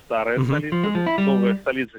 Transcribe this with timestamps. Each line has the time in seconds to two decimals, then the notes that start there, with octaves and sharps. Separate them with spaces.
0.72 F3
0.84 G#3
0.95 F3
1.06 E4
1.18 G3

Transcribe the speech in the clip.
старая угу. столица, новая столица